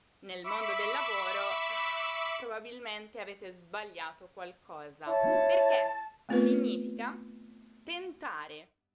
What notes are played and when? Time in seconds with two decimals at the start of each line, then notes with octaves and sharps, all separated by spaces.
0.44 E5 B5 C#6 D6 E6
5.07 E4 C#5 A5
6.29 A3 B3 C4 F4 A#4 B4